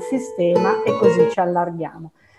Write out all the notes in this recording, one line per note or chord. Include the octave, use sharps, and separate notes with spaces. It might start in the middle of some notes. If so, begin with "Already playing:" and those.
Already playing: A4 B4
A4 B4
B4 C#5
A#4 C5
G#4 A#4